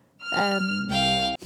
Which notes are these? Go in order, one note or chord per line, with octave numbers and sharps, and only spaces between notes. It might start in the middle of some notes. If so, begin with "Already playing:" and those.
F6
C2 F5 G5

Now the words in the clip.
Um,